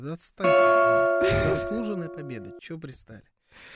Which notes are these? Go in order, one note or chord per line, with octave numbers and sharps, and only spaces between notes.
F4 C#5 E5